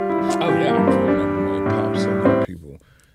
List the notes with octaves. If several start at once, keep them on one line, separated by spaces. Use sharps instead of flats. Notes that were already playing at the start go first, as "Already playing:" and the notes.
Already playing: G3 F4
E4
G3
F4
E3 G4
A#3
G2
C4
G3 D4
G3
A2
G3
A2 C4